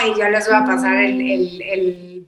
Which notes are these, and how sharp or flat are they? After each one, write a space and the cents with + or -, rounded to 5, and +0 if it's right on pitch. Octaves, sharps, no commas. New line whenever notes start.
C4 -30